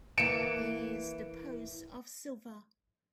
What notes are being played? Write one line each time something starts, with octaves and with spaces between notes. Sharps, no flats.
E3 A#3 C#7 D7 E7